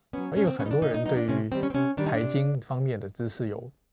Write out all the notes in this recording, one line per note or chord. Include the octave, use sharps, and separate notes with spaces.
F#3 B3 C#4
A#2 C#4
C4
B3 C#4
F#3 D#4
D4
A#2 D#4
D#4
F#3 B3 D#4
D4
C3 C#4
D#3 G3 C4
C#4
C4
C3 C#4
D#3 G3 D4
D#4
D4
C3